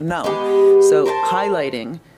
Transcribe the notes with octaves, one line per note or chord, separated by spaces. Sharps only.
G#3 B3 G4
A#4 C5 G5 A5